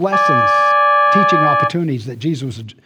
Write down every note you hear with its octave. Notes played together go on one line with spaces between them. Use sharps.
D5 G#5